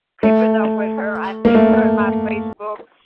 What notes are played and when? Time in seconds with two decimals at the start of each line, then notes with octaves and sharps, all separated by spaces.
0.23 A3
1.45 A#3
1.55 A3